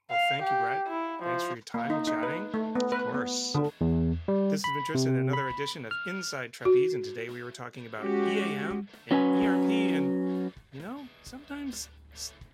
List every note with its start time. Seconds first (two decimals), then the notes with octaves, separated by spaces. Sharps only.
0.11 F5
0.42 G4
0.87 E4
1.23 F3
1.74 A#3
1.90 D#4
2.07 D#4
2.23 B4
2.54 A3
2.75 B3
2.92 B4
3.14 B3
3.55 D3
3.81 E2
4.28 G3
4.64 B5
4.95 C3
5.33 B5
5.91 F6
6.65 F#4
7.99 G#3 C#4 F#4 G4
9.11 F#3 C#4 B4 G5 G#5